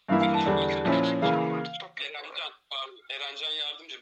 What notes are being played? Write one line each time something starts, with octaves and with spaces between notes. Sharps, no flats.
G2 E3 A#3 E4 F5
F5
A5
E2 D3 G3 D4
A#2 F3 C#4 E4
C#3 E3 A#3 F5